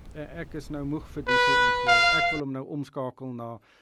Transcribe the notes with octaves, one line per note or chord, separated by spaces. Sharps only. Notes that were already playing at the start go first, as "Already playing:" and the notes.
B4
F5